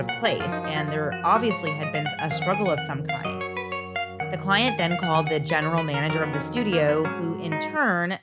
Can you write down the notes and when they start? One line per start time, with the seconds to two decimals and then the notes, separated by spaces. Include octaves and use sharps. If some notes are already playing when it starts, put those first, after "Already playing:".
Already playing: B1 A#2 F#3
0.09 F#5
0.25 G#4
0.40 F#2 F3 F4
0.52 D#4
0.64 D#4
0.76 F4
0.88 D#4
1.12 F#4
1.35 F3 F#4
1.39 G#2
1.51 C#5
1.67 C#5
1.83 D#5
1.95 F5
2.06 F#5
2.19 G#5
2.30 F2 D#3 F5
2.42 F#5
2.54 G#5
2.66 F#5
2.78 F#5
3.09 F5
3.25 F#2 C#3 F#3 D#5
3.41 C#5
3.57 B4
3.72 C#5
3.96 F5
4.20 F#2 D#3 F#5
4.68 G#5
4.79 F#5
4.91 F5
5.03 F#5
5.15 D#2 D#3 G#5
5.27 F#5
5.50 B4
5.62 C#5
5.78 B4
5.94 A#4
6.10 F2 D#3 F#3 A#4
6.22 B3
6.33 C#4
6.57 B3
6.73 A#3
6.89 B3
7.04 G#2 F#3 C#4
7.52 D#4